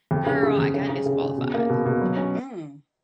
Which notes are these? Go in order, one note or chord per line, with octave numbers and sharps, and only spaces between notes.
F2
C#3
C#3
F2
C#3
C#3
C#3
C#3
B2
A#3
B2
B2
F#3
C#4